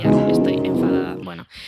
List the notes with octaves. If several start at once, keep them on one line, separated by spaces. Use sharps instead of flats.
E2 C#3 G#3 D#4 F#4
E2
F#2
E2
F#2